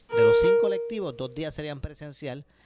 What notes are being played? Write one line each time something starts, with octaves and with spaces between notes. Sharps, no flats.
A#4